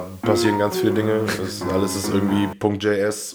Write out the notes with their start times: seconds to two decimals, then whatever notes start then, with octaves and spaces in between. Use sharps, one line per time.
0.23 A#2
0.45 A#5
0.71 F#3
0.90 G#2
1.61 F#2
2.04 G#2
2.28 D2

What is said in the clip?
passieren ganz viele Dinge. Das ist, alles ist irgendwie .js